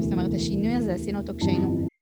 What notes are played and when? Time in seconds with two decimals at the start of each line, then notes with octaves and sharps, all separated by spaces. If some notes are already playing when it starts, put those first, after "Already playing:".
Already playing: E1 D2 C3 E3 A3
1.41 G1 F2 E3 G3 A5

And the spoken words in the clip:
זאת אומרת, השינוי הזה, עשינו אותו כשהיינו אה,